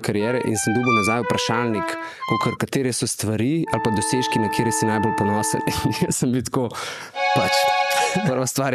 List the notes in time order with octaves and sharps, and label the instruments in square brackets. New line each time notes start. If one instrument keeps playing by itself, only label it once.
[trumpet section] A#4
G5
D6
B4
E4
C6
[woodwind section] D#4 A4 A5
[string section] C#5 F#5 G#5